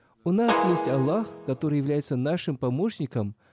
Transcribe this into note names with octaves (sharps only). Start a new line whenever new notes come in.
E3 G#3 A#3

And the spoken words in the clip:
у нас есть Аллах, который является нашим помощником,